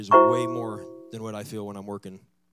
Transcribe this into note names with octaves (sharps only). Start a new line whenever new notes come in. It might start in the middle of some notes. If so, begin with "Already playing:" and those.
E4 F#4 C5 E5 A#5 C#6